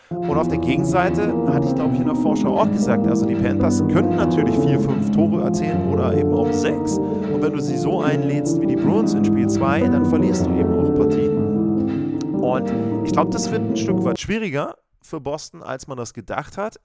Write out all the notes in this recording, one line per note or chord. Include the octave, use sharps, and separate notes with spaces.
F3
E2
E2
C#3
F3
E2
A#3
C#3
C4
B2
D#4
G#3
G3
G#2
A#3
E3
G3
G2
B3
D#3
F3
E2
A3
C#3
G#3
G#2
G#2
F3
F3
F#2
A3
D3
A#3
D3
D#4
G3
A3
D3
D3
F3
A3
C#3
D4
E3
G3
G#2
G#2
E3
G3
F#2
B3
D#3
F#3
F2
A3
D3
A3
G#2
G#2
E3
C4
D3
D#4
G3
A#3
A2
D#4
F#3
A#3
A2
A2
F#3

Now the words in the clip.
Und auf der Gegenseite hatte ich, glaube ich, in der Vorschau auch gesagt, also die Panthers können natürlich vier, fünf Tore erzählen oder eben auch sechs. Und wenn du sie so einlädst wie die Bruins in Spiel 2, dann verlierst du eben auch Partien. Und ich glaube, das wird ein Stück weit schwieriger für Boston, als man das gedacht hat.